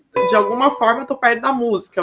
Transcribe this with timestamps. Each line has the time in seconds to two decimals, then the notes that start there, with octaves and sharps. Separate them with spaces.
0.16 B4